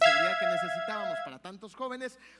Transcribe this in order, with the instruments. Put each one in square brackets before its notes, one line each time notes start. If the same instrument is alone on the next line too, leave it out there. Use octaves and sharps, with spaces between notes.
[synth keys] E5 F5 G#6